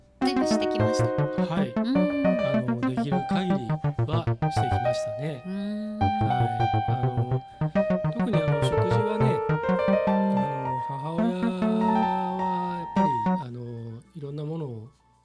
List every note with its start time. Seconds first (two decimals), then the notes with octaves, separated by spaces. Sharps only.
0.21 C4 F#4
0.36 C4
0.41 D#4
0.51 A3
0.61 F#4
0.80 A2 C5
0.99 A#2
1.18 D3
1.38 F#3
1.57 G3
1.76 A3
1.95 F#3 D5
2.10 D5
2.24 F#3 D#5
2.39 D5
2.54 A3
2.68 A#3
2.83 C4
2.97 A#3
3.12 F#3 G5
3.31 G3
3.50 G3
3.69 D#3
3.84 D3
3.99 A#2
4.13 A#2
4.27 A#2
4.42 D#3 G5
4.56 A2 F#5
4.71 G2 G5
4.85 D#5
6.01 G2 G5
6.21 A2
6.30 F#5
6.40 A#2
6.60 A#2 G5
6.73 A2
6.88 A#2
7.03 C3
7.17 A#2
7.31 C3
7.61 D#3
7.75 G3 D#5
7.90 F#3
8.04 D#3
8.19 F#3
8.33 D#3 D5
8.48 D3
8.52 A#4
8.62 C3
8.72 A4
8.77 A2
8.91 A#2 A#4
9.20 C3 A4
9.49 D#3 A#4
9.63 C5
9.69 F#3
9.79 D5
9.88 G3
9.93 D#5
10.07 G3 A5
10.37 A5
10.65 A#5
11.18 A3
11.23 A#3
11.43 A#3
11.62 A3
11.81 A#5
11.88 A5
11.95 G5
12.03 A5
12.39 A#5
12.96 G3 A#5
13.26 F#3